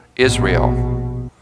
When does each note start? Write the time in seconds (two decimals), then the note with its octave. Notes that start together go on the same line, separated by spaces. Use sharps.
0.21 A#1 B2